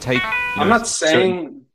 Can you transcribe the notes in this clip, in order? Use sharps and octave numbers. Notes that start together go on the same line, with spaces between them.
F#4
A3
B4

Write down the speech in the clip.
take. You know, I'm not saying certain...